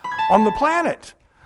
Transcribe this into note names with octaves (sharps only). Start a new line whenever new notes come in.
B5
G#6
A5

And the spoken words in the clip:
on the planet.